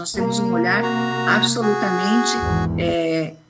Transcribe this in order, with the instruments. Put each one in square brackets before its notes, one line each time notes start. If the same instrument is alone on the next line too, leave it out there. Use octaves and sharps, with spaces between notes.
[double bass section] C3 A#3
[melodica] F#4 A#5
F#4 G#4
[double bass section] G#1 E2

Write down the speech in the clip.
nós temos um olhar absolutamente é,